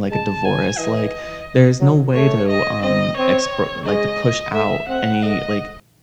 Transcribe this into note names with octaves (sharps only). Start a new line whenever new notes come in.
G#3 A5
F#3 G#5
E3 D#5
F#3
A3 C#5
D#5
C4 D#5
C4 C#5
G#3 D#5
A3 E5
C4 F#5
A3 D#5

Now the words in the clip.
like a divorce, like there's no way to um exp- like to push out any like